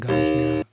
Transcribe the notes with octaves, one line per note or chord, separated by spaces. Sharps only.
D#2